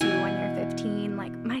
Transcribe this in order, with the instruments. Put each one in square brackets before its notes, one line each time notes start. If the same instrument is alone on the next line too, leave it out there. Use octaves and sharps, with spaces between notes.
[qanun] B2 E3 G#5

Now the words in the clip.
to you when you're 15, like my